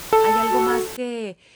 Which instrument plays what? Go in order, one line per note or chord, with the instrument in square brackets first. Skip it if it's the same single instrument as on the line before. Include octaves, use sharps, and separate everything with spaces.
[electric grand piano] A4 [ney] A5
[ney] F#4